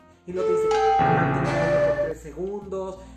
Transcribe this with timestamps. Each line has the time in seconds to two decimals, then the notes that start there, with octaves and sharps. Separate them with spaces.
0.37 A4
0.71 G#4 G5
0.99 A#1 E2 C#3
1.45 D5